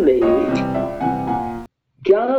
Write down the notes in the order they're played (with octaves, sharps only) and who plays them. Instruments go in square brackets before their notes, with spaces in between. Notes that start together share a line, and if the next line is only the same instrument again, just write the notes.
[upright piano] C#2 C#5 D#5
C3 E3 G3
C#2 D5 E5
C3 E3 G3 F#5 G#5
A#2 F#5 G#5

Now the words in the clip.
नहीं क्या